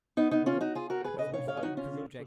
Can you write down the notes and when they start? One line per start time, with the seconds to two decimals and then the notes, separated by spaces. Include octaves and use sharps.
0.17 B3 D#4
0.31 B3 D#4
0.46 C#4 F4
0.61 D#4 F#4
0.75 F4 G#4
0.90 F#4 A#4
1.04 G#4 B4
1.19 B4 D#5
1.34 C#5 F5
1.48 C#5 F5
1.57 G#4
1.63 D#4 F#4
1.77 C#4 F4